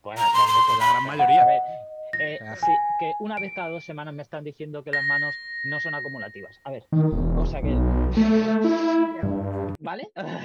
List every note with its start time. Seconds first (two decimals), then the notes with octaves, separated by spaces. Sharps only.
0.17 A#5
0.34 C6
0.47 C6
0.68 C6
0.80 B5
1.19 F#5
1.41 D#5
2.13 A#6
2.63 G#5
3.37 D7
4.93 A#6
6.92 D#3
7.12 E1
7.63 B1
8.17 A3
8.64 E4
9.23 G2